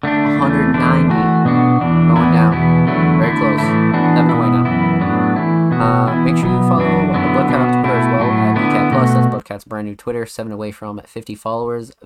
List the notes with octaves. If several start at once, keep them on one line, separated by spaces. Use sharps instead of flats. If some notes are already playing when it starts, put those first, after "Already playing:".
D3 A3 D4
E2 E3 A3
E2 D3 A3 D4
E3 A3 F#4
B2 B3 D4 F#4
E2 E3 D4
E2 E3 B3 E4
E2 B2 B3 E4
E2 D3 F#3 A3 E4
D3 A3 E4
A2 E3 A3 E4
E3 B3 D4 F#4
B2 B3 E4
F#2 E3 B3 E4
A2 F#3 B3 D4
E3 A3 E4
B2 B3 F#4
E3 B3 E4
B2 F#3 B3
F#2 E3 D4 F#4
D3 F#3 B3 E4
B2 B3 D4 F#4
B2 A3 E4
A2 F#3 A3
D3 B3 E4
B2 A3 F#4